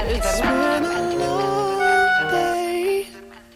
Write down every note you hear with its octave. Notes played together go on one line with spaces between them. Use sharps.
E5
F4
G#2
D#2
C#3
F#5
D#3